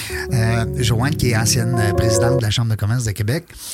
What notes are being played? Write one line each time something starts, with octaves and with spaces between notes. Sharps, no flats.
D2 F#4
F#3
D2
C#3
F3
G#2
G#2
F3
F3 F4
F4
F2 F#4
F2 C#5
C#5
F3 B4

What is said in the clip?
Euh, Joanne, qui est ancienne présidente de la Chambre de commerce de Québec,